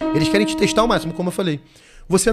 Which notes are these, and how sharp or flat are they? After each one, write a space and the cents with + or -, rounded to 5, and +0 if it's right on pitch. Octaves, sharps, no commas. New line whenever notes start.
D#4 +25